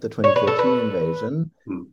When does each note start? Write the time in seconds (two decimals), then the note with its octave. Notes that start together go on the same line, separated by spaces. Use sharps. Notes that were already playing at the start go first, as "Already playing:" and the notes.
0.24 C#5
0.36 B4
0.47 A4
0.59 B4